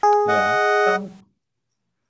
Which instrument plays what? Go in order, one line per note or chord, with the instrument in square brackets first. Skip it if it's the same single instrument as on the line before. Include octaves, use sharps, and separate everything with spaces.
[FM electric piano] G#4
[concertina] D#5 F#5